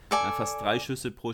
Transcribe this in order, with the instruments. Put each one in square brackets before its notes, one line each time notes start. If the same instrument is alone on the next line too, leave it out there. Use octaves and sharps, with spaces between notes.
[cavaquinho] A4 D5 G#5